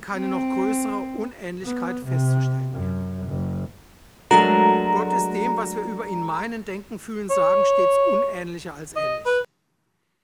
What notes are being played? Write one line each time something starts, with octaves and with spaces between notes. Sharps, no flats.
C4
B3
C3
F#2
F#1
F#3 G#3 A3 D4 F#4 A#4 A#5
C#5
D#5
B4